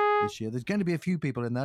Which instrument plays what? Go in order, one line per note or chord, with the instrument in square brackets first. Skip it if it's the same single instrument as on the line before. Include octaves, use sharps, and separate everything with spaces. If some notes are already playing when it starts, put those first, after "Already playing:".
Already playing: [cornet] G#4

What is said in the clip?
this year. There's going to be a few people in there.